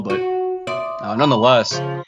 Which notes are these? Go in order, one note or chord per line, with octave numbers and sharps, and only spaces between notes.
F#4
D5 E5 C6 D#6
A#5 B5 F#7
C#3 F3 G#4 F5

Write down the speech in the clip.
But uh, nonetheless,